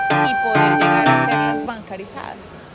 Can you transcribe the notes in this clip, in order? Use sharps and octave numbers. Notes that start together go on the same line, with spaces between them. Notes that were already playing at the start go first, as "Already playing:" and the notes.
Already playing: G5
D3 F3
D3 F3
D3 F3
C3 E3
D3